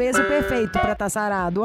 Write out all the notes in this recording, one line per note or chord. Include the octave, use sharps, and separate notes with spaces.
G3 E6 F#6 G#6
F#4 D#5 F5